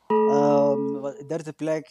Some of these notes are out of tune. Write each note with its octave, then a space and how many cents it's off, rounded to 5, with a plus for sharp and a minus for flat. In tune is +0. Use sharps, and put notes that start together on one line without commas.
A3 +0 A4 -40 B5 -35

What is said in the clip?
Um, derde plek.